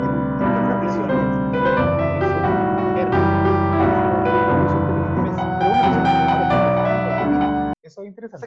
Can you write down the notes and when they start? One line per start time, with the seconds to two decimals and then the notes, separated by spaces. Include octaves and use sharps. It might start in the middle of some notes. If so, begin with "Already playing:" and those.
Already playing: D2 C3 G3 B4
0.41 B1 B2 G3
1.08 D2 C3 G3 C5
1.53 B4
1.65 C5
1.76 F#1 E2 C3 D5
1.99 E5
2.21 G4
2.44 B1 A2 G3 F#4
2.78 F#4
3.11 F#1 F#2 E3 G3 G4
3.45 G4
3.73 E4
3.79 B1 A2 G3 F#4
4.25 B4
4.47 F#1 E2 D3 G3
5.15 E2 B2 F#3
5.38 F#5
5.61 G5
5.74 G5
5.83 E2 C3 F#3 F#5
6.05 G5
6.28 F#5
6.50 B1 B2 F#3 D5
6.77 F#5
6.85 E5
7.10 E5
7.18 D2 D3 G3 F#5
7.41 F#5